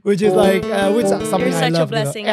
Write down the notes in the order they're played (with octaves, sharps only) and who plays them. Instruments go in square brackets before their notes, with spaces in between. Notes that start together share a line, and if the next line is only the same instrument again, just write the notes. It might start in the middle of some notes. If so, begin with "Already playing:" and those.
[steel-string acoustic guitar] D#3 [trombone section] F#3
[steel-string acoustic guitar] A3
A3
D4
[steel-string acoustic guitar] D#3 [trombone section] G3
[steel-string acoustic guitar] A3
C4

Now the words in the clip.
which is like uh, which something You're I such a love blessing, gitu.